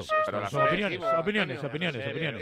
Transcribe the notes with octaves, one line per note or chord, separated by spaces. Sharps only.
D#5
D#5
E5